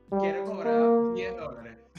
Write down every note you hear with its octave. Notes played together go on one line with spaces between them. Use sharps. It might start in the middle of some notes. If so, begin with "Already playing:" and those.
G3
A#3